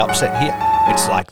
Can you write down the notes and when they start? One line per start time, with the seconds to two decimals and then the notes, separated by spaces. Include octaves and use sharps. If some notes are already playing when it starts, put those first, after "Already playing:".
Already playing: G#2 F#3
0.09 F#5
0.35 G#5
0.48 G#5
0.61 A5
0.74 A5
0.86 G#2 F#3 G#5